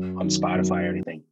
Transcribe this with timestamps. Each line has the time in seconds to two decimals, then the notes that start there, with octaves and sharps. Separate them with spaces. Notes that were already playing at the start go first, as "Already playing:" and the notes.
Already playing: F#2
0.22 D#3 F#3
0.55 F#2